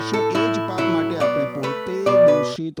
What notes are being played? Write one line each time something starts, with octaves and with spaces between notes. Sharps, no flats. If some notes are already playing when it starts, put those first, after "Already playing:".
Already playing: A2 A3
A4
A2 E4
F#3 E4
B2 D5
A3 B4
B2 D5
B4